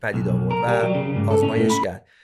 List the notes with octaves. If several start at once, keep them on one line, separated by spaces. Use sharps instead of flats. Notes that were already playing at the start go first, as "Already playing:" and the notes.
B1
B1
A#4
G3
F#3
C#3
G#2
A4
C#4
A2
B5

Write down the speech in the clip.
پدید آورد و آزمایش کرد.